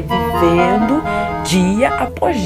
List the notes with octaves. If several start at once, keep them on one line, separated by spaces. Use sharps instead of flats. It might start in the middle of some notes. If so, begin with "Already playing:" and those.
A#3 B5
F4 G#4 A#5
B3 F5
D#4 G#4 F5
G#3 F5
D#4 G#4
D4
G#4
F5